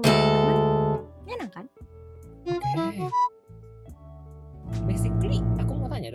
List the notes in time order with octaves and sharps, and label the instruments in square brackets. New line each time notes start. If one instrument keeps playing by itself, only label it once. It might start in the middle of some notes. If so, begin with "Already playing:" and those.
[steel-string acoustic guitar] D2 G#3 A4
[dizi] F4
G#5
E4
F#4
B5
[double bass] A#1 A2